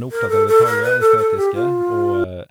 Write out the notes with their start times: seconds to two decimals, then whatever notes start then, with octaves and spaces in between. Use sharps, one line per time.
0.12 A#4
0.29 A4
0.47 A4
0.66 A#4
0.83 B4
1.00 A4
1.18 A4
1.37 G4
1.54 F4